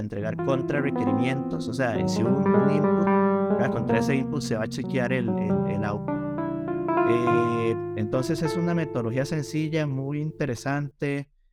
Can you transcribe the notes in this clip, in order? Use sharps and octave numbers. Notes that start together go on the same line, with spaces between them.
G2 E3
F4
E4
B3
C4
B3
C4
G#2 D#3 F#3
G#3
G3
G3
G#3
G3
G3
G#3
D2 C3 F3 A#3
B3
A#3
F#3
G3
F#3
D2 C#3 E3 G3
D4
E4
F4
E4
F4
G#2 D#3 F4
E4
A4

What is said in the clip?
Entregar contra requerimientos, o sea, si un, un input, ¿verdad? Contra ese input se va a chequear el, el, el output. Eh, entonces es una metodología sencilla, muy interesante.